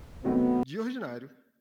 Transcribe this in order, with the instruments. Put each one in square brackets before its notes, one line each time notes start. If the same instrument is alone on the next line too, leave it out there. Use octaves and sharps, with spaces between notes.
[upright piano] C3 D#3 F#3 A3 C4 [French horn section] B3